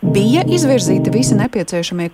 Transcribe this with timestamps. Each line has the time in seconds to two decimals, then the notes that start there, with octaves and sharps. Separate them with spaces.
0.04 C3 D#3 A3 D#4
0.44 C3 D#3 A3 D#4
0.86 C3 D#3 A3 D#4
1.26 C3 D#3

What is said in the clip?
bija izvirzīti visi nepieciešamie